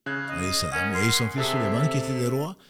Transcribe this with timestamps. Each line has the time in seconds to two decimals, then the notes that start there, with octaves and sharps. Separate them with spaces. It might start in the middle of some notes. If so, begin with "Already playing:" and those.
0.06 C#3 F#6 G#6
0.30 D#5
0.72 C#4 A#4 F#5
0.95 C6
1.38 C3 G#4 A4 E5